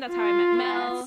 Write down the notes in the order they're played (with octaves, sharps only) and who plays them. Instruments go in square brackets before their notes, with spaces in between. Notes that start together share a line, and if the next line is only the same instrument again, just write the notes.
[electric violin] F4